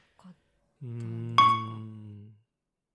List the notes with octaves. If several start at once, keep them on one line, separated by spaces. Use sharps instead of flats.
C#6